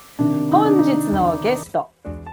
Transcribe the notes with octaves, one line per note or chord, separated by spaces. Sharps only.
C3 D#3 D4
D#4
D4
D#4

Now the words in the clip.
本日のゲスト、